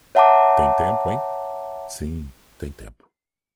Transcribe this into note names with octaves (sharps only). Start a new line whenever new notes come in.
C#5 E5 F#5 A5 A#5 D6